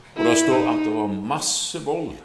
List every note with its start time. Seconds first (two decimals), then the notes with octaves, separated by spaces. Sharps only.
0.18 E4
0.52 D#4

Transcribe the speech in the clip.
Og det står at det var masse vold.